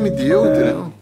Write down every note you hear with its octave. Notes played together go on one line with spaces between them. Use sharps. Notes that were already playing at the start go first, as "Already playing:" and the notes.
Already playing: C#2 C#3 F#3 A3 C#4 C#5
C#5
D#4
F4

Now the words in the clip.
me deu, entendeu?